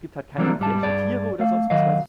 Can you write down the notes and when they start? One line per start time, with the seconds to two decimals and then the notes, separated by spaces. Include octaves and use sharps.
0.38 E3 F#3 G3 A#3 C4 D4
0.60 G#2 G3 A5
0.83 G2 G#4 D5
1.40 A3 F5
1.70 D#3 F#3 D#5 F5